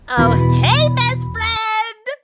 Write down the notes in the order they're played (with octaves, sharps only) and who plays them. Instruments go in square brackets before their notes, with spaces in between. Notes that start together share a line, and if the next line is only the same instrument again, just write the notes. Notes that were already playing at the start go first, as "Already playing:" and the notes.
[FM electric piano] E2 B2 E3 B5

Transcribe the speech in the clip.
Oh, hey, best friend.